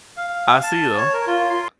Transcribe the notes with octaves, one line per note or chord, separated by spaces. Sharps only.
F5
A5
C#5
A#4
F4
C6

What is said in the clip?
ha sido